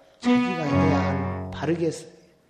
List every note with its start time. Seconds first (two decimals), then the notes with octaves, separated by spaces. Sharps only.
0.24 B3
0.66 F#2 C#3 F#3 C#4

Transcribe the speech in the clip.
자기가 해야 할 바르게